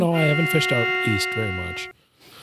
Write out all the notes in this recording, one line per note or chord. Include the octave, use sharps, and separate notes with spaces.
F#4 F5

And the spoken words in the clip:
no, I haven't fished out east very much,